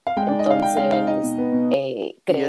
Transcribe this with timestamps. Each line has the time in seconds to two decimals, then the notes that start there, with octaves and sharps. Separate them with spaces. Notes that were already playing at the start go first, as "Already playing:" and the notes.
0.07 F5
0.17 G#3 G5
0.28 D#4 D5
0.39 D#5
0.46 D#4 F5
0.62 D#4 G5
0.77 G#3 F5
0.92 D#4 F5
1.07 D#4 D#5
1.22 B2
1.38 B3
1.52 B2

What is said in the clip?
Entonces, eh, creemos...